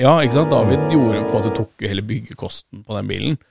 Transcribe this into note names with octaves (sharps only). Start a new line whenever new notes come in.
F#2 A2 B3 A#4 D5 G#5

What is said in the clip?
ja, ikke sant? David gjorde på en måte tok hele byggekosten på den bilen.